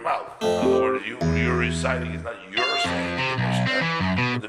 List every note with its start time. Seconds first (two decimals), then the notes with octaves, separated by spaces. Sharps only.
0.41 F2 A3
0.62 C4 G4
1.21 E2
2.58 F5
2.85 F2
3.18 C3
3.38 B1
3.67 C4
3.81 E3
4.00 F#2
4.18 B2